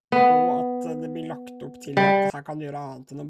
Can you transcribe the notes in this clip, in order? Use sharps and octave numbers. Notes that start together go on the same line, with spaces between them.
B3
G3